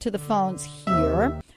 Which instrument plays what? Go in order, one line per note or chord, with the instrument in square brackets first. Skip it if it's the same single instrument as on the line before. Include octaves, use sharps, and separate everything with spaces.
[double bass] D3
[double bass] D#2 [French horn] C3 [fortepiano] E5